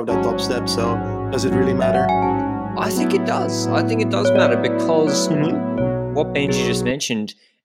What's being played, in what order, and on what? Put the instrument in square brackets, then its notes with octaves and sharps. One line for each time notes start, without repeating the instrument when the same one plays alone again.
[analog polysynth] A1 G#2 F#3 C#4 F#4 [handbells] A5
[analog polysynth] A1 G#2 F#3 C#4 F#4
A1 G#2 F#3 C#4 F#4
[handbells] E5
F#5
G#5
[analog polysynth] A1 G#2 F#3 C#4 F#4 [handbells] A5
[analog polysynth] A2 F#3 B3 E4
A2 F#3 B3 E4
[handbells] C#5
[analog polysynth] A2 F#3 B3 E4 [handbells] D5
[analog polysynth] A2 F#3 B3 E4 [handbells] C#5
[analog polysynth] B1 B2 F#3 [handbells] C#5
[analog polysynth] B1 B2 F#3 [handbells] G#4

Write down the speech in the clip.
off that top step. So does it really matter? I think it does. I think it does matter because mm-hmm. what Benji just mentioned–